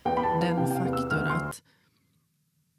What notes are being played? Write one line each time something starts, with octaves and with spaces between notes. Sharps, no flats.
E2 G5
B5
A5
E3
F5
C3 G5
G5
F5
E2
E6
D2 F6
C6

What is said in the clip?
den faktor att